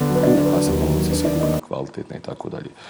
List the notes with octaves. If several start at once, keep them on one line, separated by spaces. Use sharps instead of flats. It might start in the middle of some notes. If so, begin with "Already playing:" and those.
Already playing: D3 B3 D4
F#3
B4
D4 D5
D3 D5
B4
F#3
D#2
D#3
F#3
D4 B4
D#3 D5
A#3 D#5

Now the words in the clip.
u Asabonci, sigurna, kvalitetna i tako dalje.